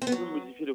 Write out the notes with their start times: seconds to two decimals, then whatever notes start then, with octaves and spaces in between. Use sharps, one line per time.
0.02 C4
0.07 B3
0.12 F#3